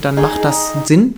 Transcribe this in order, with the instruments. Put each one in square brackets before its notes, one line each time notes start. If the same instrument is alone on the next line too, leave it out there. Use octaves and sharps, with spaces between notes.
[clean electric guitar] D#4 [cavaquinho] G#4 G5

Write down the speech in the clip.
dann macht das Sinn,